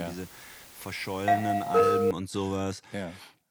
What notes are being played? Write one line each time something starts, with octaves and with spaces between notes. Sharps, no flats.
F5
A#4